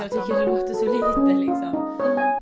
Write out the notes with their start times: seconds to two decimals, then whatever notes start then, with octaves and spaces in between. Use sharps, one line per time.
0.12 B4
0.31 C#5
0.47 F#4
0.74 A4
0.87 B4
1.02 D#5
1.17 C#4
1.48 F4
1.73 D#4
2.00 C#5
2.17 G#5